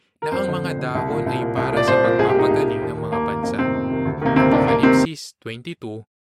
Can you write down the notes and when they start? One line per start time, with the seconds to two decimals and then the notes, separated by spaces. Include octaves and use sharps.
0.22 A#4
0.32 F2 C5
0.48 D3
0.63 F2
0.79 D3
0.94 C2
1.10 A#2
1.26 C2
1.41 A#2
1.57 C2
1.72 A#2 D5
1.88 C2 C5
2.04 A#2
2.18 C2 G#4
2.29 G4
2.34 A#2 D#4
2.50 C2
2.66 A#2
2.81 D#2
2.97 D#3
3.12 D#2 A#3
3.27 D#3
3.43 F2 A#3
3.59 C3 D#3 C4
3.74 F2
3.90 C3 D#3
4.05 D2
4.21 C3 D#3 A#3
4.36 D2 C4
4.51 C3 D#3 D4
4.67 C2 A#3
4.83 C3 D#3 C4